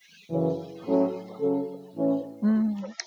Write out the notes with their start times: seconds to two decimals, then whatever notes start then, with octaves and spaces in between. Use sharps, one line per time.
0.30 F#2 C#3 E3
0.85 A2 F#3 C#4 E4 A4
1.40 C#3 F#3 C#4 A4
1.95 A2 E3 C#4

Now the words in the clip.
うん。